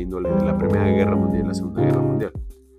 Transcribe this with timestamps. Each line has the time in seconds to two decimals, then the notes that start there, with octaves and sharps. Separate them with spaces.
0.25 E2 G3 C5
0.61 D2 G2 G#3 A4 B4
1.14 F#3 C#4
1.77 A2 C#3 D#4 F4 G4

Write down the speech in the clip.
índole de la Primera Guerra Mundial y la Segunda Guerra Mundial.